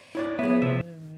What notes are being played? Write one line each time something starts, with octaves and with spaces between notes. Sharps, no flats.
E4 C#5 D5
B3 G#4 E5
C3 F3 E5